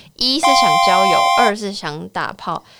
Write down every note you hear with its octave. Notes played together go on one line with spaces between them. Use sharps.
F5 G5 C6